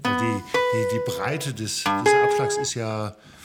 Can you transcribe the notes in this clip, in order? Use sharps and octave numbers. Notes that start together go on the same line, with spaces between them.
B3
B4
G2
G#4